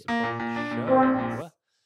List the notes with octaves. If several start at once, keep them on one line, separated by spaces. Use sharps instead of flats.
A#3
A#2
A#2
D4
A#2
A#1 C4
A#1
A#2